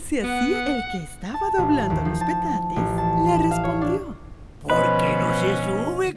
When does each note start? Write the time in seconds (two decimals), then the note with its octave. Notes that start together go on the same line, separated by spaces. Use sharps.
0.24 B3 F#5
1.34 A5
1.58 A1
1.90 D#2
2.05 F3
2.21 A5
2.76 A1
2.98 A5
3.34 E7
3.51 F5
3.64 C#5
3.81 D4
4.70 B2 F3 C#4 B4 C5 D#5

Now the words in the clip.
se hacía el que estaba doblando los petates, le respondió. ¿Por qué no se sube,